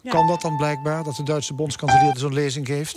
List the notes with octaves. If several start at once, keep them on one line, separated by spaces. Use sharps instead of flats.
A5
G5